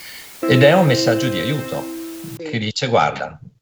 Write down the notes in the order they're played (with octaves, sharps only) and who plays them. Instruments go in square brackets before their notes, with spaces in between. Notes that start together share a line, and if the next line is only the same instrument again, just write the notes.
[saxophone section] C4 C5 [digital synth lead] E4